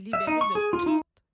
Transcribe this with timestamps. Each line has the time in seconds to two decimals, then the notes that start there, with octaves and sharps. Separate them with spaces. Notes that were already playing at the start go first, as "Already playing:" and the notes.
0.13 E5
0.27 D#4
0.41 C#6
0.55 G#4
0.73 F4
0.86 D#4